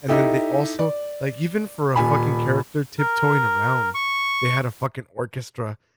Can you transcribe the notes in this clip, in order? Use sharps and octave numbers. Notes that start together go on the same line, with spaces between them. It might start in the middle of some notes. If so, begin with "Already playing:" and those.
D#4 E4 G4 A4
D5
D#1 G#5 B5
A#4
C#6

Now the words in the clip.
And then they also like even for a fucking character tiptoeing around, they had a fucking orchestra